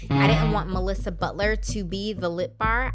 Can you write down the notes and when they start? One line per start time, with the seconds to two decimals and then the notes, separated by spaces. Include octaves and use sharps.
0.11 C#3
0.28 D#3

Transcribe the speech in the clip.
I didn't want Melissa Butler to be the lip bar.